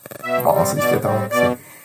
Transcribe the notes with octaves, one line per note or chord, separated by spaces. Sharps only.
B2 E5
G3 C4
B2 D5
G3 C4
B2 D5